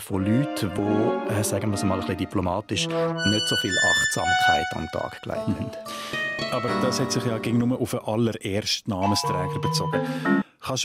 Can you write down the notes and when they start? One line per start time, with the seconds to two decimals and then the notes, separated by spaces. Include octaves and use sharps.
0.13 D#4 C5 D5 F5
0.82 F#3 A#3 C#4 C#5 F5 G#5
1.21 G3 G#3 D4 F4
1.69 A#3 D4 D#4 D#5 F5
2.74 E3
3.18 F#6
3.68 A6
4.20 F#5
5.35 A3
5.86 D5
6.13 D#5
6.39 E5 C#6
6.68 G2 A#2 F#4 A#4
9.02 F5 G#5 A5 B5
9.24 D3 B5 C#6
9.64 D#3 B5
9.93 B3 C4 A4 C5
10.25 G3 G#3 C#4 F4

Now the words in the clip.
von Leuten, die, äh, sagen wir es mal ein bisschen diplomatisch, nicht so viel Achtsamkeit am Tag gelegt mhm. haben. Aber das hat sich ja gegen nur auf den allerersten Namensträger bezogen. Kannst